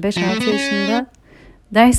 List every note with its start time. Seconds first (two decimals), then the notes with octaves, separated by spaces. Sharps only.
0.17 F3
0.29 A3
0.40 B3
0.52 C#4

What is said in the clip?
5-6 yaşında ders